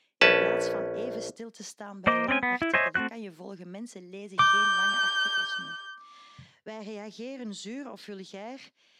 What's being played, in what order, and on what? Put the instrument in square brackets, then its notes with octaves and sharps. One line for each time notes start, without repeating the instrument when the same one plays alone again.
[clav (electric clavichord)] A#1 C#4 B4 A5
[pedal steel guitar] A#3 C5 D#5 D6
C4 C#4 D5 G#5
B3
E4
C5 C#5 D#5 E5 G#5
A3 C4 F#4 F#6
[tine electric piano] D6 [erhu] G6